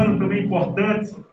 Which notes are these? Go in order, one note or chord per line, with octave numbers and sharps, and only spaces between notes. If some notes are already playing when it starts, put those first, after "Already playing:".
C3 F3 A#3 C#4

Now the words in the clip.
ano também importante,